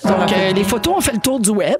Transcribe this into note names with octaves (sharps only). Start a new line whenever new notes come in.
A2 G3 G#3 F#4